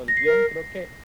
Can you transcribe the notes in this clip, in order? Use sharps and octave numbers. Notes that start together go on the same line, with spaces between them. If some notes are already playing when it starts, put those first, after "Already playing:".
A#6
C7
A#4